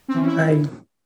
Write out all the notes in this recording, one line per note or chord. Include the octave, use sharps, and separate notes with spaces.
C4
E3
C#4
E4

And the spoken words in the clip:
I